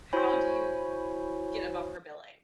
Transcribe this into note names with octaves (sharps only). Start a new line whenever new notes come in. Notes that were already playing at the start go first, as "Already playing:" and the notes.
E4 F#4 C5 C#5 G#5 B5